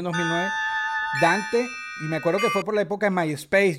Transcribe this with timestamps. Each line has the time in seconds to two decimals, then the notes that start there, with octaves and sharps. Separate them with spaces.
0.13 A5 D#6 F#6 G6
1.15 A#6 D7 E7
2.38 D6 C7 D#7 F#7